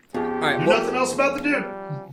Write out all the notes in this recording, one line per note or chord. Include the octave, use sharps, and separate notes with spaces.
F2 F3 B3 C#4 G4 G#4
G3